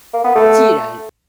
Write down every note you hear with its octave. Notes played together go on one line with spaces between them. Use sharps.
A#3
B3
A3